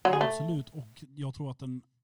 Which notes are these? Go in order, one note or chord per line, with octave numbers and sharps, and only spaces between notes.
F#3
G#4
A3